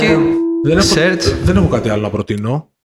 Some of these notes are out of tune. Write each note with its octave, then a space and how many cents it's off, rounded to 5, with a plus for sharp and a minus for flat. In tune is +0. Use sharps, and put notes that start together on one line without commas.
E4 +20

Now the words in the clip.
Και Δεν έχω, search. δεν έχω κάτι άλλο να προτείνω.